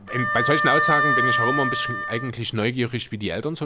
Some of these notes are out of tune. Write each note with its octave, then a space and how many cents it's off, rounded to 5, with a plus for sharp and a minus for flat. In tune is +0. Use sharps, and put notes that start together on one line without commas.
D5 +30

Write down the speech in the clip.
bei solchen Aussagen bin ich auch immer ein bisschen eigentlich neugierig, wie die Eltern so